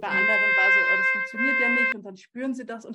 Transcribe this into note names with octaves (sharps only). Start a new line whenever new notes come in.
C5
C5